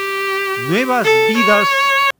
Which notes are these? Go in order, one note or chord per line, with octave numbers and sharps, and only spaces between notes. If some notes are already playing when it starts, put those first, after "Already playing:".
Already playing: G4
A4
C#5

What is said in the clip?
Nuevas vidas